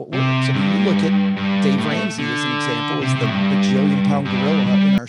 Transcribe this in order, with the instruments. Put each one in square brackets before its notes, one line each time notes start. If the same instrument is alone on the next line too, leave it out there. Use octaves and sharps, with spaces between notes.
[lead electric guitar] C3
G2
G2
A2
A3
D3
C3
C3
A2
G2
G2
G3